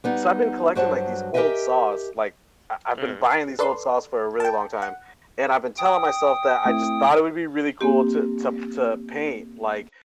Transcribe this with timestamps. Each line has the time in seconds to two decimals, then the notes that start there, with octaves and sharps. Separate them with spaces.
0.04 G3 B3 D#4
0.75 G2 F#3 F#4 C5 C#5 A5
1.34 G4 A#4 C5 D#5 E5 G#5
3.59 A4 B4 D5 C6
4.40 G5 A5
4.82 F#5
5.78 G5 D#6
6.65 A3 C4 E4
7.81 A#3 C4 G4